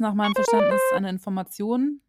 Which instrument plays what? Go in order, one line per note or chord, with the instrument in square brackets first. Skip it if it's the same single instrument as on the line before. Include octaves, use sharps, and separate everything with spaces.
[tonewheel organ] C#6
C5
A#4
D5
C5